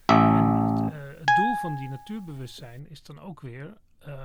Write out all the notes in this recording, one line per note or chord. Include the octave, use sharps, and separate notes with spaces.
A1 E5
G#5